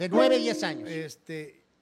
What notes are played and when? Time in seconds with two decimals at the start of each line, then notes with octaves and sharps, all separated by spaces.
0.13 D#4 F4 C5 D#5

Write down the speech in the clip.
De 9, 10 años. Este,